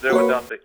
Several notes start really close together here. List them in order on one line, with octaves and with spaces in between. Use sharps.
F#4 A#3 C#5 B4